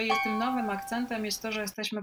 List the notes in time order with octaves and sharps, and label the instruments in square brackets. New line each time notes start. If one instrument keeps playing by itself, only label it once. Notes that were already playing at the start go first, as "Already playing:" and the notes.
[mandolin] G5 C#6